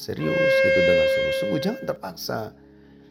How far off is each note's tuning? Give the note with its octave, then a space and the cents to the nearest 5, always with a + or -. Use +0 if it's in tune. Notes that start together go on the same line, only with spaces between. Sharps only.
C5 +35